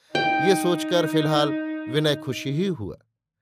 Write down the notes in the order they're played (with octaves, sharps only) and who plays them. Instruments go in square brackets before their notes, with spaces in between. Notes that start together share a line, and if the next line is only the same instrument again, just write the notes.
[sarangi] D#4 [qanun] G5